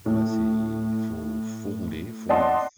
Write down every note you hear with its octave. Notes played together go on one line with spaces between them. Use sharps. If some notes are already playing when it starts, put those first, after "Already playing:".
A2
D5 D#5 F#5 A5 C6